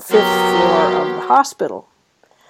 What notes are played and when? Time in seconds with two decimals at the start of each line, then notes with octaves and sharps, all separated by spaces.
0.11 F#3 B3 G4 A#4 C6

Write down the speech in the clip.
fifth floor of the hospital.